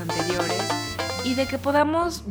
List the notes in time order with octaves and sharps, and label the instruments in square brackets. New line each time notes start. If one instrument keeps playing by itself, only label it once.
[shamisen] F4 A4 [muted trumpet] D5
[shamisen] E4 G4
D4 F4
[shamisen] E4 G4 [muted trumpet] E5
[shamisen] F4 A4
E4 G4
D4 F4
[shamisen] C4 E4 [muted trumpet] F5
[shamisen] C4
B3